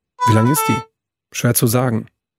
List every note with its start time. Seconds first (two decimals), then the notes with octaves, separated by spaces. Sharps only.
0.21 B4
0.33 E4
0.44 B4
0.56 A4